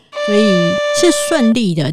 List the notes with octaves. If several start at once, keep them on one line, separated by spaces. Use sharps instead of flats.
D5